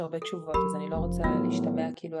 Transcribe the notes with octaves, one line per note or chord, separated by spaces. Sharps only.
A4
F#3 G4 A#4 B5
F1 F3 C#4
A2 D#3 F3 F#3 B3 F4 E6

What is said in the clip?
הרבה תשובות, אז אני לא רוצה להשתמע כאילו